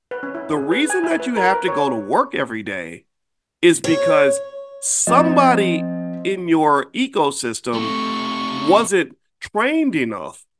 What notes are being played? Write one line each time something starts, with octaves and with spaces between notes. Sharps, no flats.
B4
C#4
E4
G#4
B4
G#5
E4
B4
A#4
B4
C#5
C#5
F3 C4 D#5
C3 A3 C#6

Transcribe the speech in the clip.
The reason that you have to go to work every day is because somebody in your ecosystem wasn't trained enough